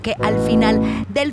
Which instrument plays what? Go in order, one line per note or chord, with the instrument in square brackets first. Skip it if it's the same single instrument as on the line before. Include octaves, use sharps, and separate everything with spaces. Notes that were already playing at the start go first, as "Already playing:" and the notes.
[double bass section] A1 [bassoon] B2